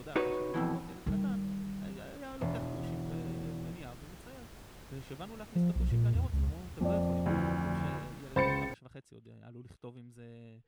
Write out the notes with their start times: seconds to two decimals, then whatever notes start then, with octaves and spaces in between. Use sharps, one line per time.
0.16 D#4 F#4 B4 C#5
0.54 F2 B2 E3
1.06 D#3 G3
2.41 E1
5.55 F3
5.75 B1
5.91 A#2
6.14 E2
6.33 C#2
6.81 F2 D5
7.26 D2 E3
8.36 C#2 C5 B5 A6 C#7